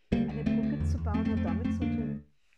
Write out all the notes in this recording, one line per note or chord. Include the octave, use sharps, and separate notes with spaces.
D2 G3 A#3
D2
D2 A3 C4
D2
E2
E2
F2 A3 C4
A3 C4
F2
A3 C4
F2 A3 C4
F2 A3 C4
D2 A#3 D4
D2